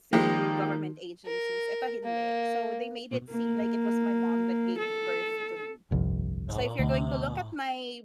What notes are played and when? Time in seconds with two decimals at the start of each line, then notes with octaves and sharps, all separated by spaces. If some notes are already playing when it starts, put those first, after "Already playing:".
0.13 D#3 F3 G3 G#3 A#3 G4
1.26 A#4
2.04 A#3
3.30 A#3
4.78 A4
5.91 G1 C2 F2
6.79 D2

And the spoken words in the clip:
through government agencies. Ito hindi. So they made it seem Mm. like it was my mom that gave birth to me. So if you're going to look at Ah. my